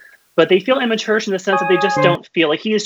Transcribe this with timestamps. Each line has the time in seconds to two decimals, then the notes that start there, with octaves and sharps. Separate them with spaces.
1.52 C#5 G#5 D#6
1.96 D3 C5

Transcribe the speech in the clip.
But they feel immature in the sense that they just don't feel like he is